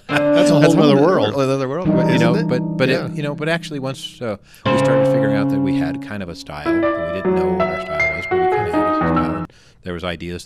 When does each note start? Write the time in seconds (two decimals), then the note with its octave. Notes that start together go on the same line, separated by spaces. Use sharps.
0.09 D3 C4
1.85 E3 G3 D4 D#4
4.65 C#3 C4
6.66 E4
6.83 D5
7.25 F#3
7.60 E5
8.00 C7
8.31 F#4
8.52 G#4
8.73 D#4
9.01 E2
9.16 E6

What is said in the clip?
that's a whole other world. Another world. But, you Isn't know, it? but but Yeah. it, you know, but actually, once uh, we started figuring out that we had kind of a style that we didn't know what our style was, but we kind of had a style, and there was ideas